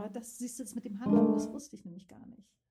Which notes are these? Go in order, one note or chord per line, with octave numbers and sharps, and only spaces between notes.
G#3 A3 D4 A#4